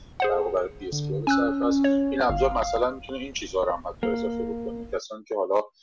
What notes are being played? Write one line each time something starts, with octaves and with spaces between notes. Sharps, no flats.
G#4 C5 F#5
D3
C#4 G#5 E6 F#6
C#5
G1 F5
A#3